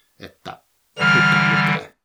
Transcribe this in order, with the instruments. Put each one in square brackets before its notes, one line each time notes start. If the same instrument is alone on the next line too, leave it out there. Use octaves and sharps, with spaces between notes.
[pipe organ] D3 E3 G3 [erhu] F6